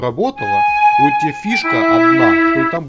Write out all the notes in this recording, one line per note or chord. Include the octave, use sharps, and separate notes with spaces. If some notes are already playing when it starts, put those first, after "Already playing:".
G#5
G5
E4